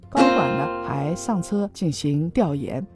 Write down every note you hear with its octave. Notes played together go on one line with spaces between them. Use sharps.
A#3 C4 F4 F#4 C5